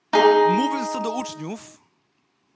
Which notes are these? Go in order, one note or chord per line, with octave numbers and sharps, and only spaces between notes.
D#4 G#4